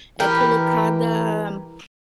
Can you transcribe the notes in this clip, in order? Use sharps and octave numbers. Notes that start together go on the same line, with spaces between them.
E3 G4 A#4 B4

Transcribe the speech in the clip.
é colocada